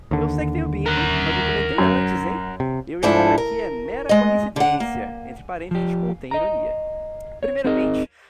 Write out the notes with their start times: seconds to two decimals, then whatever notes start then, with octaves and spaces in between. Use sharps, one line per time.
0.11 D#2 D3
0.86 A#4 F#5
1.78 F#2
2.60 C3
3.03 G#2 F3 D4 E4 A4
3.38 A#4
4.09 G#3 D#5
4.56 D3 F#5
4.80 A#3
5.71 F3 G4
6.31 D#5 A#5
7.43 C#5
7.64 C4 D#4 G#4 A#4 D#5